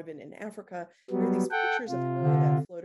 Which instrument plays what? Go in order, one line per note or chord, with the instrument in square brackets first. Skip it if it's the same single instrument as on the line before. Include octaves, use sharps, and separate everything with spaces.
[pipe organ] F#3 G3 B3
A4 F#5 G5
C3 F4
[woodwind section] D3